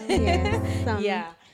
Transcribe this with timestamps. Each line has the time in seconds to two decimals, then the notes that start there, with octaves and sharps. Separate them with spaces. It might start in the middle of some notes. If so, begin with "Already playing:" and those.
Already playing: A3
0.17 E2 C4
0.51 F#2 A2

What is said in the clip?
yes, some, yeah.